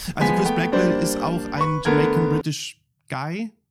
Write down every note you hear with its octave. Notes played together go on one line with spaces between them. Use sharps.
F3 G#3 B3 G#5 B6
A3 B3 G5
G3 A#3 D4 C5 D5
B4 C#6
D3 A3 B3 A#4 G#6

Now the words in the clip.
Also Chris Blackwell ist auch ein Jamaican British Guy,